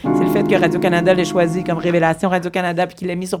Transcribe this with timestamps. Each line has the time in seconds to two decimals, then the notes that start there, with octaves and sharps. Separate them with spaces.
0.04 C3 D#3 G#3 D4 F4 F#4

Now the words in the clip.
C'est le fait que Radio-Canada l'ait choisi comme révélation Radio-Canada puis qu'il l'a mis sur